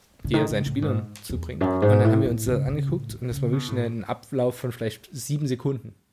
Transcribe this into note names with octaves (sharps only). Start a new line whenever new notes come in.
C#3
D#3
C#3
A2
G#2
E2
F#2
G#2
A2
A2
C#3
C#3
A2
D#3
C#3
B2
A2